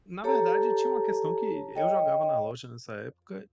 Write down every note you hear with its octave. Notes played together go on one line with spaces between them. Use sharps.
G4 A4 C#5 A5 A#5
C#5 D#5 G5